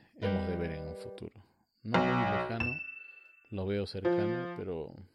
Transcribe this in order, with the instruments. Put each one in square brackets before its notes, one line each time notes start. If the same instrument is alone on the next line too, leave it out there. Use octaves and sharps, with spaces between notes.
[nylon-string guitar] G3 A#4 B4 D#5
[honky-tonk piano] B1
E7
F3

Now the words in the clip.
hemos de ver en un futuro. No muy lejano, lo veo cercano, pero